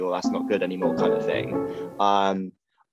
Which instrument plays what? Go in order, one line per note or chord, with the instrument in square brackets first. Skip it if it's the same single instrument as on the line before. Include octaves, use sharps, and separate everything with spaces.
[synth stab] A#3 C4
E3 B3 G4 C#5
D#3 G#3 A3 B3 A4 C#5
A2 C3
F3 C#4 A4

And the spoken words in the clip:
or that's not good anymore kind of thing. Um